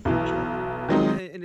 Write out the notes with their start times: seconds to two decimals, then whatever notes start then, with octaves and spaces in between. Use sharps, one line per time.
0.05 B1 E3
0.88 D#3 F3 F#3 G#3 C4 D#4